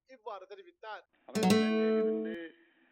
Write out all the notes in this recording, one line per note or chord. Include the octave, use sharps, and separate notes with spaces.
A3
F#3
A3